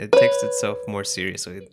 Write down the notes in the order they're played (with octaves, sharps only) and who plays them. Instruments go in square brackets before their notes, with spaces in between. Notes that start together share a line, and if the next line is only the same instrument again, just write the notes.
[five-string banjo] B4 C#5